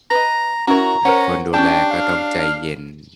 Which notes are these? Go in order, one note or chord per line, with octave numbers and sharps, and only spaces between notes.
B4 D#5 A#5
C#4 E4 F#4 A#4 A#5
C#4 A#4 C5 F#5
C#4 D4 G4 G5 A5
F5